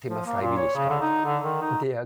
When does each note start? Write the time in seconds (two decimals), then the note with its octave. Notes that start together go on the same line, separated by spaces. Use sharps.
0.07 F3
0.26 A#3
0.42 A#2
0.57 C#5
0.76 C#3
0.90 D3
1.01 D#4
1.25 D3
1.44 D#3
1.62 D#4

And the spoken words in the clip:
Thema Freiwilligkeit. Der